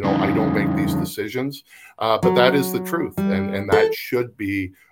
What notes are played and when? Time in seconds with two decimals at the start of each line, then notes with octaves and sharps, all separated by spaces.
0.04 F2 D3 G3 C#4 D#4 F4
2.23 F#3
3.18 G3
3.72 A4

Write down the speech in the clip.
know, I don't make these decisions. Uh, but that is the truth, and and that should be